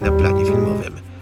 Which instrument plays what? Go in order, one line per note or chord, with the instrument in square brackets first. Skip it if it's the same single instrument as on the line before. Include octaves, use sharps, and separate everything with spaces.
[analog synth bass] A2 [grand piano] G3
[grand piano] G3
[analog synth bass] A#2 [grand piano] G#3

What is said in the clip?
na planie filmowym,